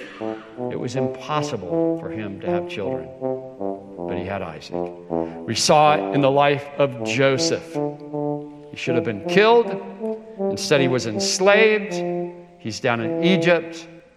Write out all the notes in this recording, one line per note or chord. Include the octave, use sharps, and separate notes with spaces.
A2
B2
C3
D3
E3
F3
C3
C3
G2
F2
F2
E2
G2
A2
E3
D3
D3
E3
F3
G3
A3
G3
F3
G3
G3
F3
E3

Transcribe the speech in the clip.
It was impossible for him to have children, but he had Isaac. We saw it in the life of Joseph. He should have been killed. Instead, he was enslaved. He's down in Egypt.